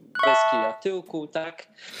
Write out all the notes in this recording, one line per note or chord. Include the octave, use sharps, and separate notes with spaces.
E5 A5 C#6 F#6